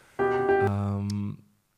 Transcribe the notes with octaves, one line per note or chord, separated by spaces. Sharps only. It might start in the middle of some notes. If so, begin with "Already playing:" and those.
B2 G4
B2
G4